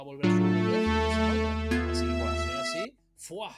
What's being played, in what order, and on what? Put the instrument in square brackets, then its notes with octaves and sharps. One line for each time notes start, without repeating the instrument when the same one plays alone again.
[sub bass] A2 [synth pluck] F#3 D4 F4 [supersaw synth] A3 A4
[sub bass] D#2
[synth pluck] B3 F4 G#6 [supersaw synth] E5